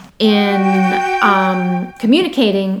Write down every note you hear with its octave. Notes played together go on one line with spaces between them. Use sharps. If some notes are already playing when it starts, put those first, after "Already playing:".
F#4 G5